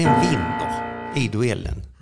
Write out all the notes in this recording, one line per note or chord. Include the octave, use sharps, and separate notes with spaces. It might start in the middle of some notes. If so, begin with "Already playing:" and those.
A#1 F2 B2